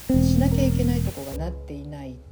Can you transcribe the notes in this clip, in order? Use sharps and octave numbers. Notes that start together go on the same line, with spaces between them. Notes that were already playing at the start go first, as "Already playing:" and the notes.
E1 C4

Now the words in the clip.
しなきゃいけないとこがなっていない